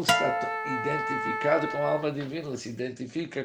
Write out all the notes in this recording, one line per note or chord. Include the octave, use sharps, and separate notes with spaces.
A4 F5 B5